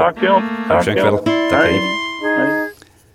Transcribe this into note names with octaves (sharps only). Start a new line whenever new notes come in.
A3 A#3
E4 D5 C6
D#4 G#4